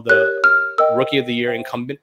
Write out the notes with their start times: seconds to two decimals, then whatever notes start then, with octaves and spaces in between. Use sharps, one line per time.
0.09 G4 A#4 C#5 F#6
0.44 F6
0.78 A#4 D#5 G5 E6
1.48 C5 E5 G5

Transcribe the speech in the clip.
the rookie of the year incumbent